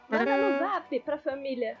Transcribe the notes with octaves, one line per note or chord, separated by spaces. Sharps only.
A3
A#3
C#4